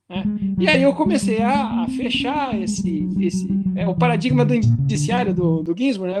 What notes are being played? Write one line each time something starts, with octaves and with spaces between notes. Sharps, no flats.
G3
G#3
G3
F#3
F3
G#3
G3
G#3
A3
A#3
C4
B3
C4
C#4
C#4
A3
G#3
G3
F#3
F#3
G3
F#3
G3
F#3
F3
E3
D3
A#2
C#3
D3
F#3
F#3
F3
E3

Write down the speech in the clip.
Né? E aí eu comecei a, a fechar esse, esse é o paradigma do indiciário do, do Ginsburg, né?